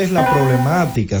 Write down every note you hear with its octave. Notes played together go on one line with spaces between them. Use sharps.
C4
B4
C4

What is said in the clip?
es la problemática?